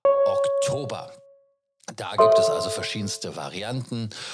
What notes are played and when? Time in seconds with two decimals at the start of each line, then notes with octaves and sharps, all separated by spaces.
0.05 C#5
2.18 A4 C#5 E5 C6